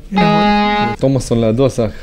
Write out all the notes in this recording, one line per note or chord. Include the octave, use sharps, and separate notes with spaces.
G#3 G#4